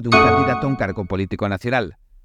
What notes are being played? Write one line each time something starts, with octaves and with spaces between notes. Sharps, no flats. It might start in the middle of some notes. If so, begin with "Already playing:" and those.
F#2 A3 F#5 C#6 D#6 C#7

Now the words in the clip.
de un candidato a un cargo político nacional.